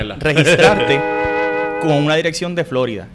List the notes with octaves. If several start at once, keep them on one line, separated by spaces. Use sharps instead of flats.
D#4 G#4 B4 G#5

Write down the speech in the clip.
registrarte con una dirección de Florida.